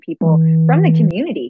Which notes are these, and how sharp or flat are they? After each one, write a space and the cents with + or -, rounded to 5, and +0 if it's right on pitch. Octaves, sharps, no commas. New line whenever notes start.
E3 -35